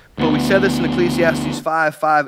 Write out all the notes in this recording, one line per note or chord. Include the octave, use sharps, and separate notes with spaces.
D2 B3